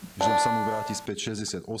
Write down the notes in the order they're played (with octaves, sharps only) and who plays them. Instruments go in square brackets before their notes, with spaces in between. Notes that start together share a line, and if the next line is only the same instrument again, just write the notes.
[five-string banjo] D4